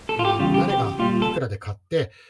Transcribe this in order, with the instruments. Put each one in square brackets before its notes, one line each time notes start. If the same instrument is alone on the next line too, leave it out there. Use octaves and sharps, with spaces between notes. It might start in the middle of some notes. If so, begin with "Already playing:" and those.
[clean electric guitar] A4
F4
G4
E2 C#3 G3 F4
G4
G4
A#2 G3 F4
A4